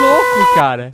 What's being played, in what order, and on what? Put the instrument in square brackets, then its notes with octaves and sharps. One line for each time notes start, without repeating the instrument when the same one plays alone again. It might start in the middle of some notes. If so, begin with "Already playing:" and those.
Already playing: [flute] B4 [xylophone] C6
[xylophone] B5